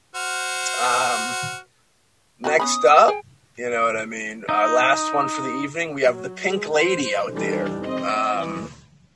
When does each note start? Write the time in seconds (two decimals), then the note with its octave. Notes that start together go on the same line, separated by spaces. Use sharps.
0.15 F#4 C5 F6
2.44 F#3 C4 F#4
2.60 B3 C#4 B5 D#6
3.08 G#4 G5
4.49 D#4
6.05 F#3
6.45 G#3
6.76 C5
7.31 D3 E3 G3 D4 D#4
7.82 C4 D#5
8.33 E3